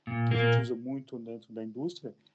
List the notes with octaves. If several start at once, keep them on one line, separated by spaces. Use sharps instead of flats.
A#2
A#2 A#3